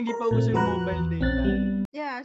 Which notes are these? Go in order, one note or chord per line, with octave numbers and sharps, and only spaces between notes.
A#4 A#5
A#2 A3 C4
F2 F3 F#4 B4 A#5 F#6
E2
A#1 C4 C#4 F#6 A6
G3 B3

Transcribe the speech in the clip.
hindi pa uso yung mobile data. Yeah,